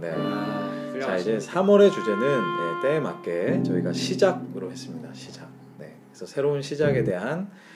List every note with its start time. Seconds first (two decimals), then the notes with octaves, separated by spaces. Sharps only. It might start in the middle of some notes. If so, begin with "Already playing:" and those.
0.13 D3 G#3 B3 D5
1.80 F4
3.47 C3 F3 G#3 B3 D4
6.82 C2 C3 E3 G#3